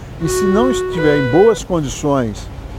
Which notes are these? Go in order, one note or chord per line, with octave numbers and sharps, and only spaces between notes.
F#4
B4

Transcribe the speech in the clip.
E se não estiver em boas condições